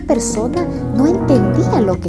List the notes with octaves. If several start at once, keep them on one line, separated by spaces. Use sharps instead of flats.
A#3
F#1
E2 C#4
B2
C#4
A#3 D4
E4
B1
F#4
B2 C#5
F#3